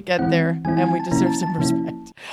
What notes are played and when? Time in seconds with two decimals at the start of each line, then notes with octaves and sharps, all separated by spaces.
0.19 E3 G#3 C4 E4 F#5
0.65 E3 G#3 C4 E4 G#5
0.77 G#5
0.88 G#5
1.00 A5
1.11 C3 F3 A#3 C#4 E4 A#5
1.27 A5
1.43 A5
1.58 C3 F3 A#3 C#4 E4